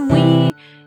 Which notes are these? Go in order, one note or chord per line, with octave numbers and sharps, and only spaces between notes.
C3 E3 G3 C4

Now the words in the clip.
muy